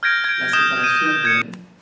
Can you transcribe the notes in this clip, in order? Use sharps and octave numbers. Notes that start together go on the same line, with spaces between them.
F6 G6 G#6 A#6 D7
G#6 D7
D#6 G6 E7 G7
D#7 E7
G6
G6 G#6 C#7